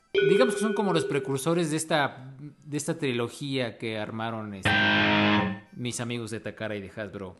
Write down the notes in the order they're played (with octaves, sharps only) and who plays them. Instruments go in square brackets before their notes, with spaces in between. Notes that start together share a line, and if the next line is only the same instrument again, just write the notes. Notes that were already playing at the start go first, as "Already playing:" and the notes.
[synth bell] G4 G#4 F#6
[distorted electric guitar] G#2 G5